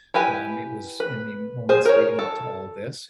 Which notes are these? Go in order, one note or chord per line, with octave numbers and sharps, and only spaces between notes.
E4 G4 B4 G#5
B4
G#4 C5
A#4 C#5
A4